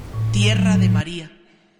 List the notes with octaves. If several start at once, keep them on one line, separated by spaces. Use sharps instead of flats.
A2
A2
F#3
A2